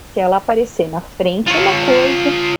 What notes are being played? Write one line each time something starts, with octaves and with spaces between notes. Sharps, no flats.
F4 C#5